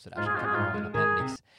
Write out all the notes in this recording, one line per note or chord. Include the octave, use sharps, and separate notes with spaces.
G#2 F4
G#4
F2 F4
G#4
G#2 F4
G#3
D#3 G#4
C3